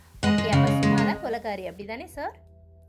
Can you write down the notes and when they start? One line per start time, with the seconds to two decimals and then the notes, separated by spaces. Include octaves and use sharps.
0.23 G#3 D#5 F#5
0.38 G#3
0.53 C#3
0.67 C#3
0.83 G#3
0.98 G#3